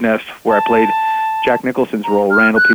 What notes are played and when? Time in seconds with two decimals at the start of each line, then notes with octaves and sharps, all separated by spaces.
0.48 A5
2.04 A#5
2.30 F6
2.56 F#6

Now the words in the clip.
Nest, where I played Jack Nicholson's role, Randle P.